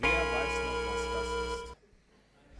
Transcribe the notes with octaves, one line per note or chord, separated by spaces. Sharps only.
B1 C#4 F4 A#4 B5